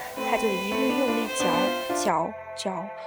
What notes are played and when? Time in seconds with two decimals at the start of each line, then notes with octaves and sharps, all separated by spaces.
0.17 A3 C4 B4
0.71 A3 C4
0.89 B3 D4
1.08 D4 F4
1.27 C5
1.40 B3 D4
1.53 B3 D4
1.67 F4
1.90 D4 F4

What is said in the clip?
他就一律用力嚼嚼嚼，